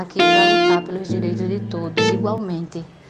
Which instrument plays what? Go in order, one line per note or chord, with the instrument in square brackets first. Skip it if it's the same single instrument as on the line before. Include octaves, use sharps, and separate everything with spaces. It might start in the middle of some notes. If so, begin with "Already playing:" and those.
[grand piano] F3 A#3 D#4 A4 [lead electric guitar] F4
[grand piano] A2 G3 A#3
[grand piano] A2 G3 A#3 [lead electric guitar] A4